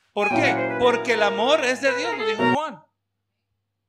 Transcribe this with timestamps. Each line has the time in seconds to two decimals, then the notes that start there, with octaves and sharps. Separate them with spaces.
0.20 G#5
0.30 A#2 F#3 A#3 C#4 E4 G5
0.44 F#5
0.56 C5
0.69 B4
0.82 A#4
1.08 A#4
1.86 B4
2.03 A#4
2.12 G#4
2.20 A4
2.38 B2 F#3 A#4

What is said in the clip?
¿Por qué? Porque el amor es de Dios, nos dijo Juan.